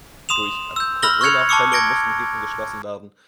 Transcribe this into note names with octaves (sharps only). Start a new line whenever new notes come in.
C6 D#6 E7 F7
E6 G6
B5 E6 F6 A#6 F#7 G7
C#6 F6 F#6 G#6 C#7 F7
A5 B5 C#6 D6 E6 C#7
G#6 A#6 D7 G7